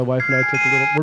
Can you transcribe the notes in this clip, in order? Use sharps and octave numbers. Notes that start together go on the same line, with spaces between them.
F6 G#6 C7
G#5
C7 D#7
G#5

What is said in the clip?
wife and I took a little. We're